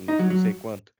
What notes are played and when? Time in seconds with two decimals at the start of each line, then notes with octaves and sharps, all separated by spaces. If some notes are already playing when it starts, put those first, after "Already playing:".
0.08 D#4
0.19 F#3
0.30 F#3